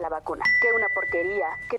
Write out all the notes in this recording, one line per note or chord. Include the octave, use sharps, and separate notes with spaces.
B6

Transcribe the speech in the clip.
la vacuna, que una porquería, que